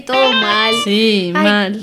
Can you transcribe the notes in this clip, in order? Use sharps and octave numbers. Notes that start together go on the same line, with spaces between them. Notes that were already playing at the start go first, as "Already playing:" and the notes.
G4
A4
C5
F4
D5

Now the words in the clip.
todo mal. Sí, Ay, mal.